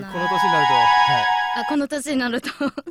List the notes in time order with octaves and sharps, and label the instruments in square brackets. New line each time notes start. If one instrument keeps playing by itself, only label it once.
[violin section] F#5 G#5 A#5 B5 G#6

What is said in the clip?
まあこの年になるとはい。あ、この年になると。